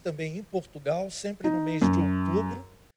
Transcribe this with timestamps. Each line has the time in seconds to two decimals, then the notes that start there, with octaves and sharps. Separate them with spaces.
1.44 D#4
1.82 F#2